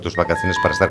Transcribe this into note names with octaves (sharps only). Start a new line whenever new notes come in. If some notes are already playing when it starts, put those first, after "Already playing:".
A#6
A5
G#6
G#6
B5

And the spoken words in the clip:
tus vacaciones para estar